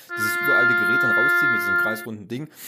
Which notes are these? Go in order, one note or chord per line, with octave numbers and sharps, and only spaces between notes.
F4